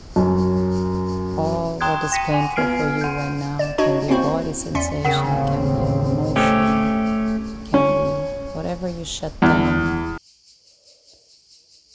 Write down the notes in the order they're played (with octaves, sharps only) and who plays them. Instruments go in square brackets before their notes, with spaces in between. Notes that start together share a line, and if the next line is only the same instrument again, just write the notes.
[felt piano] F#2 C#4
[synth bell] G5 A#5 C6 D#6 F#6 G#6
G5 A#6 B6 C#7 D#7
F#5 G#5
B3 B4 F6 C7 D7
F#5 G6
[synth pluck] D5 E7
D4 D#4 F#4 C#5 D#5
A#3 C4 C#4 E4 F#4 C5
E2 C#4 D5 C6 B6 C#7
[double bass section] A1 D#2 C4 [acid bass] C#3 [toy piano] C#4 A#4 F#5
[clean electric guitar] A3 C#4 G4 [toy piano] A4 C5 D#5
[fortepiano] C#4
E2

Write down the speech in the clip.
all what is painful for you right now. Can be a body sensation, it can be an emotion, it can be whatever you shut down.